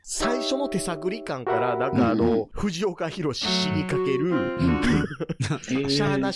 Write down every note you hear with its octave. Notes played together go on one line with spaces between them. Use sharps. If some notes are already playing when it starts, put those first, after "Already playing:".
D#4 G4 C#5 E5
F#4 G4 A#4 E5 F#5 B5
F#3 A3
F#4
C4 F4
D3 F#4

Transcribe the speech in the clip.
最初の手探り感から、なんかあの、藤岡弘死にかける、シャーなし。